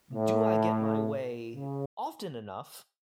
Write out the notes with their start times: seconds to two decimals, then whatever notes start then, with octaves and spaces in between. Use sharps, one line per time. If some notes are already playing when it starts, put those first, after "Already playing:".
0.14 A2
1.55 C#3